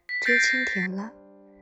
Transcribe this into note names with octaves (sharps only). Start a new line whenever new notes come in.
B6
G6 A6 A#6 C7 D7